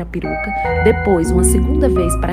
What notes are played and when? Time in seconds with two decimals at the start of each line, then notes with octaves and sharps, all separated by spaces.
0.24 D#5 G5 C#7
0.64 E2 B4 F#5 A#5 F#6 C7
1.23 C#2 A#3 F#4
1.96 A1 D#5 D#6